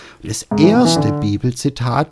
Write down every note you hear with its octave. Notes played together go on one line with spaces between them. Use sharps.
G#2
E3
B2
E3
D3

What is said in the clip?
Das erste Bibelzitat